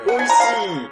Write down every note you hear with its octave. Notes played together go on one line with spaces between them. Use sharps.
F#5
G#5
A#5
F5